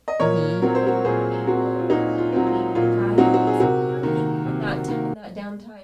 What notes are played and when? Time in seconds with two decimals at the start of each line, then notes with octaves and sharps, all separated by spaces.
0.08 D#5
0.20 A#2 A#4 C#5
0.62 F#3 C4 A#4
0.75 C5
0.86 F#4 A#4
1.05 A#2 G#4 C5
1.47 F#3 C4 F#4 A#4
1.79 F4
1.90 A#2 D#4 F#4
2.18 F4
2.32 F#3 C4
2.47 F4
2.75 A#2 F4
3.18 F#3 C4 D#4 F#4
3.34 F#4
3.47 G#4
3.60 C3 F#4 A#4
4.03 D#3 A#3
4.46 C3
4.88 D#3 A#3